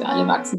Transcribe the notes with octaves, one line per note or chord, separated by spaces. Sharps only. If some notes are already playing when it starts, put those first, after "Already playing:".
Already playing: A3 B3 C4
C#4